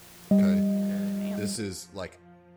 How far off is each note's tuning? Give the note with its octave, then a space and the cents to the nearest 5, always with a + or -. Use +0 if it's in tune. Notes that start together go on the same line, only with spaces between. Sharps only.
G3 +15 D#5 +0